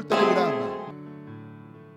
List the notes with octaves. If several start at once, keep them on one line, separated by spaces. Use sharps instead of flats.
G#3 A3 C4 G#4 A5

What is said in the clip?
el telegrama.